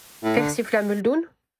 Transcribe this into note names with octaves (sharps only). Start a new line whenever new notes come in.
A2
D3